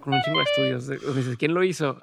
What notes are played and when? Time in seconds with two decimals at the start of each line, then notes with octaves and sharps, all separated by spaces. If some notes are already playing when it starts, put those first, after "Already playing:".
0.12 F#5
0.23 E5
0.34 C6
0.45 D5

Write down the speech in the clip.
con un chingo de estudios. dices, ¿quién lo hizo?